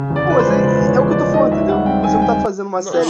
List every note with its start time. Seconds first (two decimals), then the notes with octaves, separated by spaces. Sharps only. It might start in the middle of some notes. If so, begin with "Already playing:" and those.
Already playing: C#3
0.10 E2
0.16 D5
0.28 F3 B4
0.39 C5
0.46 G#3
0.63 C#3 B4
0.81 E2
0.86 C#5
0.98 F3
1.11 D5
1.17 G#3
1.33 D#3 D#5
1.51 D#2 E5
1.69 G3 F#5
1.86 C4 G5
2.03 D#3 G#5
2.22 G5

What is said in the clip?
Não, mas é, é o que eu tô falando, entendeu? Você não tá fazendo uma Não, série.